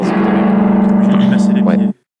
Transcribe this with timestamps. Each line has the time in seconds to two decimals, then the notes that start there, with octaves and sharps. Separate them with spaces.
0.02 G3 A3 D4 E4 F#4 G#4